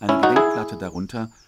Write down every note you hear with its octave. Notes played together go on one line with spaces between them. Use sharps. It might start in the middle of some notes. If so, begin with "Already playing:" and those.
C#4 E4
D#4 F#4
E4 G#4